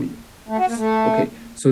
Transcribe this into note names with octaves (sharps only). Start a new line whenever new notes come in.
A3
F#4
A#3
A3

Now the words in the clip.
you. Okay, so